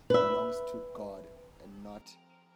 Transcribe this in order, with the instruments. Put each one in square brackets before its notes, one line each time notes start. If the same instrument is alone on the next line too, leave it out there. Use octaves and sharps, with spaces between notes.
[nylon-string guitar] B4 E5